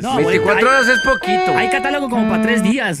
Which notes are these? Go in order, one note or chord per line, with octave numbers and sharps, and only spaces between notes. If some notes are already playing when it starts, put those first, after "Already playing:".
A4
G6
F#4
A3